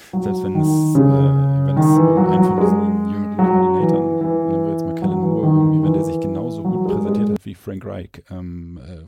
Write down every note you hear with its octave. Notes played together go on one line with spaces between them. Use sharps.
F#3
D#3
C#3
D#3
E3
F#3
F#3
G#3
F#3
E3
E3
F#3
E3
D#3
D#3
D#3
E3
F#3
G#3
G#3